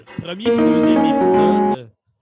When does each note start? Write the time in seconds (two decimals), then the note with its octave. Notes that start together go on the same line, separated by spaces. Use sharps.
0.45 A#3
0.58 D#4
0.71 A#3
0.83 D#4
0.96 C#4
1.21 F#3
1.34 G#3